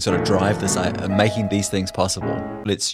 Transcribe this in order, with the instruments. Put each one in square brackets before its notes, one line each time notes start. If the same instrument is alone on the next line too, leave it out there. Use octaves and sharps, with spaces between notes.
[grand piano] D#1 D#3 F3 A3 D4 A4
G2 B2 A3
D#5 E5 G#5
A2 G#3 C#4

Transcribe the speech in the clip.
sort of drive this, uh, making these things possible. Let's